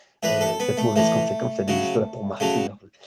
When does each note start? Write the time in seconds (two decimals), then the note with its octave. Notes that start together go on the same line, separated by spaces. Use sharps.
0.23 A2 E3 B4
0.41 A4
0.60 B3
0.77 A3
0.96 A2 E3 A3
1.68 C#3 F#3
2.40 C#3 F#3 A3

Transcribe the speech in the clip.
Euh, cette mauvaise conséquence, elle est juste là pour marquer leur-